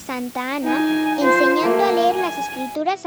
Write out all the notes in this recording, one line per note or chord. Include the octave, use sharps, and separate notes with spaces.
D#4 G#5
F4 C5
A3 A#3
G#5